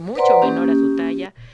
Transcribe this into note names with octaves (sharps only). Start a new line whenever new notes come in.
B4 C5 D5 F#5 A#5 C6
A#3 C#4 G4